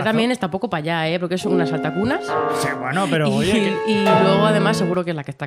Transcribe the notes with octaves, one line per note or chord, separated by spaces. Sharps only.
C4 G#4 F5
D3 D#3
A4 C#5
B2 E3 A#3 E5 A5